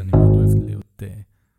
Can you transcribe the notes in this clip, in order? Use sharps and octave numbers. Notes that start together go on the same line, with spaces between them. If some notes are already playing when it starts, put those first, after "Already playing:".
G#1